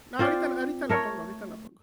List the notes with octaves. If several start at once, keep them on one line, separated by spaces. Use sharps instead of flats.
C4 F4 C5 D5
A3 A#4 C#5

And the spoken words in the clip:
No, ahorita, ahorita la pongo, ahorita la pongo.